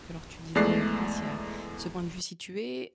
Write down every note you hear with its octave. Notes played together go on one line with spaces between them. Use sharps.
E2 G#3 A3 D5 F#6 C7